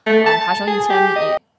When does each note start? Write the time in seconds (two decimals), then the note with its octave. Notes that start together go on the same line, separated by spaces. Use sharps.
0.07 A3
0.26 A5
0.67 G#4
0.90 G4
1.16 D#5